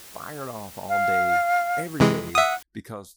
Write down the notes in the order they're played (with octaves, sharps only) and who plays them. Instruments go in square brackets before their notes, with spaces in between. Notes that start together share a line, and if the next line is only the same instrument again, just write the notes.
[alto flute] F5
[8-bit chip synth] C3 E3 G#3
[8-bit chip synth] E5 D#6 [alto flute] F#5